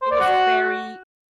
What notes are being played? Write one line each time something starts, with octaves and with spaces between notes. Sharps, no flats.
C5
D5
F#4